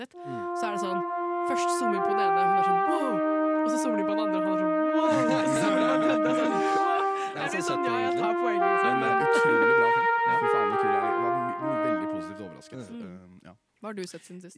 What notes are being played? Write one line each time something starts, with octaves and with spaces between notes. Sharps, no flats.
F4
F4
G4
D#4
G4
F4
F4
G4
G4
A#4
A#4
G#4
G4
F4
D#4